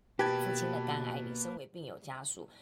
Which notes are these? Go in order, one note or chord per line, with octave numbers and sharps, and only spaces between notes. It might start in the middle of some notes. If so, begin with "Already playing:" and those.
B2 A#3 G4 B4 D#5 A5 G#6